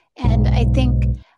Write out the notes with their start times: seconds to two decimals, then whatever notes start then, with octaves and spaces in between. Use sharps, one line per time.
0.24 B1 G#2